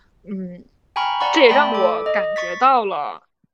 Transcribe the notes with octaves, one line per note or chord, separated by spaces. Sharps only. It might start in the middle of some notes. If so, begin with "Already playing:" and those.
G5 G#5 A#5 B5 C#6 F6
D5 F#5 A#5 B5 C#6
A3 D5 G5 A5 B5 C6
A4 D6
D#5
C#6 A6 B6